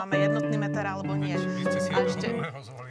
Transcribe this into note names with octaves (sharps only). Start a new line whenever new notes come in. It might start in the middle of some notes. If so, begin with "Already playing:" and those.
D3 D5
D3
G2
D3
F#3 C#5
G2 C#5
F#3 B4
A#3